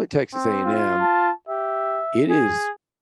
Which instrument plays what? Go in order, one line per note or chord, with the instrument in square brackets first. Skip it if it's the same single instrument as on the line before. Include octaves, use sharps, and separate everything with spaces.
[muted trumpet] C4
[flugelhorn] F4
[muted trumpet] A5
[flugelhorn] G4 [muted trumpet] E5
[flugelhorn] G#4